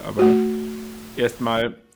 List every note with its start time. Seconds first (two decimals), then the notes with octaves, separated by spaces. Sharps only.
0.19 A3 F#4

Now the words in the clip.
Aber erstmal